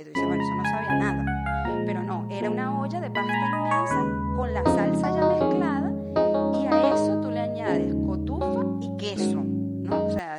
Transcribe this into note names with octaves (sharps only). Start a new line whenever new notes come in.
F2 C#3 F3 G#3 B5
A#5
G#5
C#2 C#3 F3 G#3 G#5
G#5
F#5
F5
A#2 F3 G#3 A#5
A#2 F3 G#3
A#2 G#3 B5
G#5
A#5
D#5
C#5
D#2 C#3 G#3 B4
F2 C#3 F3 G#3 D#4
F#4
D#4
F2 D#3 G#3 C#4
F2 F3 G#3 D#4
C#4
D#4
D#4
C#4
G#2 D#3 G#3 D#4
D#2 C#3 F3 G#3
G#2 F#3 C#4
G#2 D#3 F#3
F#2 D#3 G#3 D#4